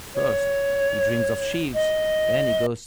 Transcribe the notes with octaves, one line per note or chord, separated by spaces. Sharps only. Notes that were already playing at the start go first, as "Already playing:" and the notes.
C#5
D#5